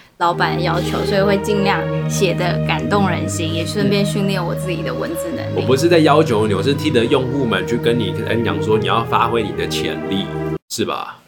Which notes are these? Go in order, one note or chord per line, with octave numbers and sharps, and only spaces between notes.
D#2 D#3 G4
G#4
E2 D#3 A#4
C#5
D#2 D#3 D#5
D#5
G2 D#3 D#5
D#2 D#3
D#2 D#3 C#5
G#2 D#3
G2 D#3 B4
B4
E2 D#3 A#4
G2 D#3
E2 B2 G#4
D#2 D#3 G4
E4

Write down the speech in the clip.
老板的要求，所以会尽量写的感动人心，也顺便训练我自己的文字能力。我不是在要求你，我是替的用户们去跟你跟你讲说，你要发挥你的潜力，是吧？